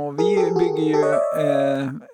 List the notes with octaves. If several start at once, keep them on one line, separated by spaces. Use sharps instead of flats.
G#4 A#4
G4 A4
F#4 G#4
G4 A4
C#5 D#5
D5 E5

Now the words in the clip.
Och vi bygger ju eh,